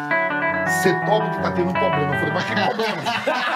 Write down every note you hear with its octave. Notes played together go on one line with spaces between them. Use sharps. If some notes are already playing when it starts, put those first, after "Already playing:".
Already playing: D3
F#3 E4
D3 D4
E4
F#2
E4
E3 F#4
E3
E3
G3
F#2
C#3
F#2 E4
F#2 F#4
A2 G4
G3
A2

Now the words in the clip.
Você topa que tá tendo um problema. Eu falei, mas que problema?